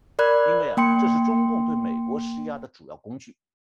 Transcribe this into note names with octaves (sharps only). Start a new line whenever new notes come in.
A#4 D5 B5 F#6 G#6
A#3 G5 C6 C#7